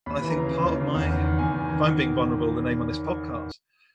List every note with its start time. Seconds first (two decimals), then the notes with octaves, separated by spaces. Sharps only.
0.06 D#2 B5
0.21 E3
0.28 A#5
0.37 C#3
0.51 C#3
0.65 D#2
0.80 C#3
0.95 E2
1.10 D#3
1.24 D#3
1.39 E2 G#5
1.54 D#3
1.69 D#3